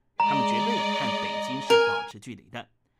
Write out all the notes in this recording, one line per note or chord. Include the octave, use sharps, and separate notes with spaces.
G#3 D5 D#5 A#5
A#4 G#5